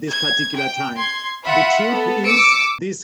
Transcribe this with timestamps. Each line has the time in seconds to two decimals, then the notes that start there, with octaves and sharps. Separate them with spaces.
0.11 G#6
0.56 G5
0.97 C6 G#6
1.44 F4 E5 F#5 B5
1.90 B3 A4
2.24 D6 E6 C#7 D7